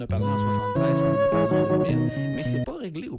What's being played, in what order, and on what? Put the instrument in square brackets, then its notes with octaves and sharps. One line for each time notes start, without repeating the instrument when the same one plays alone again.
[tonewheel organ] F#2
[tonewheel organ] G#2 [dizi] B4
[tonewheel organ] C#3 E3 [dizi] C#5
[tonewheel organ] E3 G#3
D#3 F#3
D#3 F#3
[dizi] C#5
[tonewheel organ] B2 D#3 [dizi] D#5
[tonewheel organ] C#3
B2